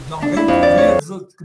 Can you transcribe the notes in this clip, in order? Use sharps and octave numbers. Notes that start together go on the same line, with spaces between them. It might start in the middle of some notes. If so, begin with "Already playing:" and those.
D4
E4
F2
D5
C#5